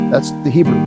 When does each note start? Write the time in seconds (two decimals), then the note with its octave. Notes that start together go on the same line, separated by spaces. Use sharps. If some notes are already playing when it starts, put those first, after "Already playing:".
Already playing: D#3 G3 A#3
0.65 D#3 G3 A#3